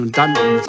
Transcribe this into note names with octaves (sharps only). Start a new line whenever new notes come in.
G#4
A#3